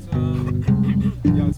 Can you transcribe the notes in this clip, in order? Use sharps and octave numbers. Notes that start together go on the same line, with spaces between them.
G1 B2
F1 C3 G3 G#3
A#1 F#2 E3 D4